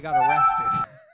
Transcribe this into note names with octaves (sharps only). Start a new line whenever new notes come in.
F#5
A5
G5
E6